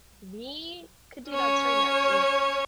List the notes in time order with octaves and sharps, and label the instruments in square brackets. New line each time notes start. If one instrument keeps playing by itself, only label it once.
[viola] C#4 C#5